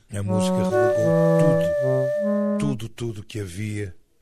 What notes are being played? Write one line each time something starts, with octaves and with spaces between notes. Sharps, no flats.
F#3
F#4 D5
E3
C3
G#3